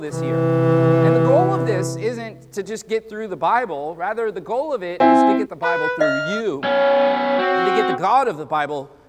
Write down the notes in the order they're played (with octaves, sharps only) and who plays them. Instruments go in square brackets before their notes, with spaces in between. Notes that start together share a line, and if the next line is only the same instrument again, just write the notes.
[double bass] C3 E3
[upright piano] C4 E4 [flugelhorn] G#5
[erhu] B4
[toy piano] D#5 E5 [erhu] F6
[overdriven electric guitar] B3 C#4 [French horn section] C#5
[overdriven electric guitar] C4 [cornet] F#4